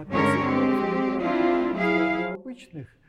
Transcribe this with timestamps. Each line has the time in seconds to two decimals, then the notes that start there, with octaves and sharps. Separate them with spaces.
0.10 G2 D3 G#3 C#4 A#4 C#5
0.45 G#3 C4 G4
1.20 C4 D4 E4 F4
1.76 F#3 E4 G#4 F5